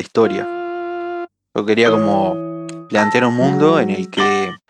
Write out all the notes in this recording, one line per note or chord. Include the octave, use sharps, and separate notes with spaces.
F4
E3 C#5 D#6 G7
A5 E6 A#6
F#3 G#3 F#4
F#5 D6 A6 A#6 F#7 G7